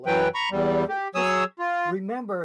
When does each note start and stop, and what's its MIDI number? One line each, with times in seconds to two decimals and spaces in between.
0.06 0.28 42
0.06 0.28 52
0.06 0.28 54
0.06 0.28 71
0.06 0.28 79
0.35 0.49 82
0.35 0.49 83
0.35 0.49 85
0.51 0.84 40
0.51 0.84 55
0.89 1.08 67
1.15 1.44 54
1.15 1.44 68
1.15 1.44 73
1.15 1.44 87
1.15 1.44 88
1.59 1.90 65